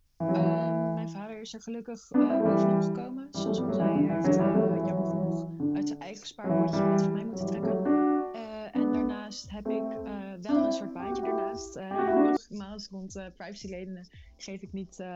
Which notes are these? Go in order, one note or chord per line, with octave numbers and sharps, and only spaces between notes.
E3
F#3
E3
B3 D4
C4 E4
A3
E3 G3
E3 G3
F#3 A3
G3 B3
F#3 A3
E3 G3
D3
E3
D3 F#3
E3 G3
F#3 A3
E3
F#3
E3
F#3
E3
D3
F#3
E3
E3 G3
F#3
E3 G3
G3
F#3 A3
D4 F#4
B3 D4
A3 C4
D4
C4 E4
G4
F#4
E4 G4
G4
F#4
E4
D4 F#4